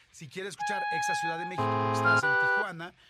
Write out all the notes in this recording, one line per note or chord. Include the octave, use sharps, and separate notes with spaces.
G#5
A2 C4 G#4
F6
G4 B4 F#6